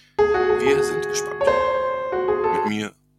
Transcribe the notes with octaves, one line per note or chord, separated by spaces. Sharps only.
G#4
F#4
G#4
G#4
C#5
C5
F#4
G#4
A4